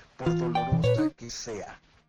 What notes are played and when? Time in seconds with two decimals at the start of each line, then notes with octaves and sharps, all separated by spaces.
0.26 E3 F4
0.55 D5 G5
0.71 B2 E3
0.84 A#2 B4 C#5
0.97 D4 D#4